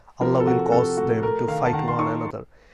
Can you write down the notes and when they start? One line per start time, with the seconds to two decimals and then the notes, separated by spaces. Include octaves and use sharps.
0.21 F3 A#4
0.40 A4
0.46 C3 F#4
0.72 C3 A4
0.97 A3 F#4
1.22 A3 A#4
1.48 D#3 F5
1.66 A5
1.73 D#3 F#5
1.88 C6
1.99 D#4 C#6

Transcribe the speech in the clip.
Allah will cause them to fight one another